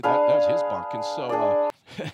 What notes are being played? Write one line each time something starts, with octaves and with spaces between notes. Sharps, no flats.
D4 G#4 B4 F5
D4 G#4 D5